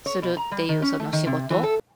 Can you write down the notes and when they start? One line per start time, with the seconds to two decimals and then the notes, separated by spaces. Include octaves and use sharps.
0.06 C#5
0.22 B2
0.37 A#5
0.51 G3
0.69 D#3
0.82 C#4
1.00 A3
1.13 D#3
1.27 C3
1.50 E3
1.63 A4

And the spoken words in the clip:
するっていうその仕事